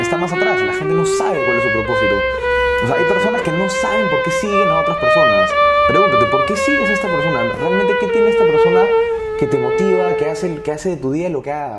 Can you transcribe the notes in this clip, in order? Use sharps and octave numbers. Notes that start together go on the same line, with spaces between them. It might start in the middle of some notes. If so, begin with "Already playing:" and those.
Already playing: F4
F#4
G4
C#5
C5
B4
B4
C5
D5
D#5
D5
C#5
C5
B4
A#4
A4